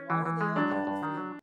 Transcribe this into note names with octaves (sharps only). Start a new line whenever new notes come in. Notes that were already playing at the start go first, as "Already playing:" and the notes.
Already playing: C#4
E3
E3
G#3
F#3 D4
G2
G2
D#3
F#3